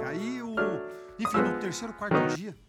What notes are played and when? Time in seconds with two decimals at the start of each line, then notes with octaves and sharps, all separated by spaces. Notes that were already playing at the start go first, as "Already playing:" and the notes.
Already playing: B2 F#3 A3
0.57 F#3 A3 D4 F6
1.25 D#6
1.34 F3 G#3 B3 E6
2.11 D#3 F#3 B3 D#4